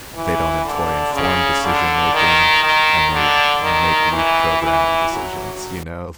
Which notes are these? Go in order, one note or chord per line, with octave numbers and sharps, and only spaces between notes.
E3
D3
C#3
D3
D#3
D#3
D3
D#3
E3
E3
F#3